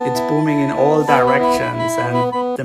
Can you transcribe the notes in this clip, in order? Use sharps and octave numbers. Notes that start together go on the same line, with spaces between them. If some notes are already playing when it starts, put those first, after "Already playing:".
Already playing: B3 A5
E4
E4
B3
B3 B5
B5
E4 B5
B5
E4
B5
B5
B3
B5
B3 B5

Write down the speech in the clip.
it's booming in all directions. And the